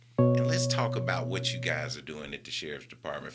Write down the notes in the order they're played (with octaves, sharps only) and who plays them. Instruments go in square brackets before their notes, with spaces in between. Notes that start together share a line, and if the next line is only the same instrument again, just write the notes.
[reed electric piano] B2 C#5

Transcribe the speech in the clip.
and let's talk about what you guys are doing at the sheriff's department.